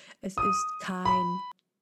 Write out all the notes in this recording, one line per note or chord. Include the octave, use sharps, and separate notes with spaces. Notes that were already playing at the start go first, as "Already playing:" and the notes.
D#6
B5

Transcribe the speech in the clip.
Es ist kein